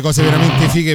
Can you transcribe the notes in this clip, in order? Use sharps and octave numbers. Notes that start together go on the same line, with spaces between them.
C#2 C3